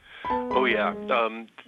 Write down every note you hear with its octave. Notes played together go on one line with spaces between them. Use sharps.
B5
B3 A5
G#3 B5
G#3
G#3